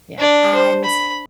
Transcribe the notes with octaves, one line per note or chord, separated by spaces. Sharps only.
D4 D5
C5
B5